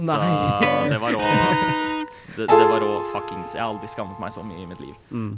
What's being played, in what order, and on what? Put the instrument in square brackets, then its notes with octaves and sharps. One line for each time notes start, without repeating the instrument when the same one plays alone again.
[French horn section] F2 C#5 D5 [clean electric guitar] D3 B3 B4
[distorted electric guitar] D#4 [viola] B4 A#5
[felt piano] F4 G#4 A4 G#5 A5